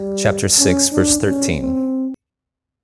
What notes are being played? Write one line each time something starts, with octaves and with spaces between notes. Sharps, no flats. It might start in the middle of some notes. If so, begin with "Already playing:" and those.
Already playing: G3
C#4
D4
C#4
C4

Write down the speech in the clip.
chapter 6, verse 13.